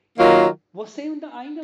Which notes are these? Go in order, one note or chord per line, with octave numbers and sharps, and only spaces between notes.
D#3 F#3 A#3 F4